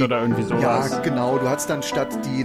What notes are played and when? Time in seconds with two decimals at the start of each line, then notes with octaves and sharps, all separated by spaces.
0.11 A4
0.31 E3 G4
0.51 E3 A5
0.71 A3 G4
0.91 B3 E5
1.12 D4
1.32 B4
1.52 D4
1.71 D4
1.92 B3 B5
2.12 A3 E4